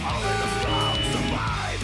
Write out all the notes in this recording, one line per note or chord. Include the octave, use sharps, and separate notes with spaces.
G4 G#4 F#6
D3 D#4 C#5 F#7
C#3 B3 D4 G4 G#4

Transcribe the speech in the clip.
only the strong survive